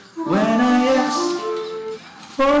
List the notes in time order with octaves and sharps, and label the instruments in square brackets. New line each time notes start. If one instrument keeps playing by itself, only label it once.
[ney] E4
D4
C4
D4
D4
D4
F4
A4
A4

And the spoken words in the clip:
when I asked for